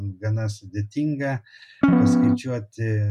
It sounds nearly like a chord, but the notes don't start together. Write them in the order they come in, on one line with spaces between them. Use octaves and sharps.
C#4 F3 B3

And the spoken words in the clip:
gana sudėtinga, paskaičiuoti